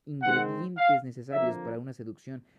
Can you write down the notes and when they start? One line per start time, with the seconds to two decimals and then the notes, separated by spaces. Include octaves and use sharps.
0.23 G#2 D#3 G#3 C4 F#5
0.77 F5
1.32 F2 D3 F3 A#3 E5